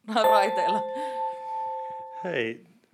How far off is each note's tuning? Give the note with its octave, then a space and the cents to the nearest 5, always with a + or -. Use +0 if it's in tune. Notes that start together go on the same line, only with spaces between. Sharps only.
C5 +0 A5 +5